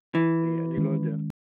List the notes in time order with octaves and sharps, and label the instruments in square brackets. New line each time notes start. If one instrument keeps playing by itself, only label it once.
[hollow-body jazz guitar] E3
[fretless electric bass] D#3 G#3 C#4